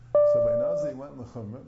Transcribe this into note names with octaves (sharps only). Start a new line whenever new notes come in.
D5